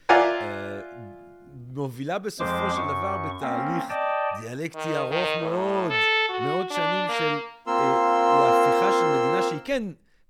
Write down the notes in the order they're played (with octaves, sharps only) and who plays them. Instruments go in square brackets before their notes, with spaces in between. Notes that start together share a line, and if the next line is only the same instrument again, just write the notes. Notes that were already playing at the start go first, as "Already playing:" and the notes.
[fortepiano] F4 D5 E5 F#5 G#5 A#5
[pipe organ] F2 F3 G#3 C5 D6
F#2 C#6
A#3 C4 C#4
D5 D#5 G5 A5
[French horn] D#3
D#3
A2
A4
F#4
D4
A#3
[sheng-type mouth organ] A#3 C4 F4 A#4 C6 E6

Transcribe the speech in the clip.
uh, מובילה בסופו של דבר בתהליך דיאלקטי ארוך מאוד, מאות שנים של uh, להפיכה של מדינה שהיא כן...